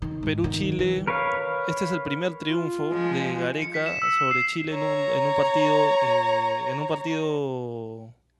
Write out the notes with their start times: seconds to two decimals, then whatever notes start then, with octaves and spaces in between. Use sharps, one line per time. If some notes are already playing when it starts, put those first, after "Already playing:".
0.02 D#3
0.23 G#2
0.44 D#3
0.79 E3
1.07 A#4 B4 C#5 F5
2.47 F4
2.91 F3 G#3
3.62 C#7
3.74 B6
3.86 E7
4.02 E6
4.17 E6
4.31 C7
4.72 C#5 A#5